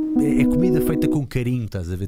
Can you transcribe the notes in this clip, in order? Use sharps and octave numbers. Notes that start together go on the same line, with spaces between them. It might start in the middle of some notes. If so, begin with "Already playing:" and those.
Already playing: D#4
B3
B4
F#4
D#4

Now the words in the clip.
É é comida feita com carinho, estás a ver?